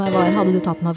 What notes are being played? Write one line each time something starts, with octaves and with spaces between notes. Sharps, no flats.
D4
E3
F4
D#4